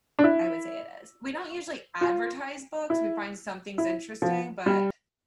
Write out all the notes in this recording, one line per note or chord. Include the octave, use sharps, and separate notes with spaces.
D4
E4
F4
E4
E4
F3
G3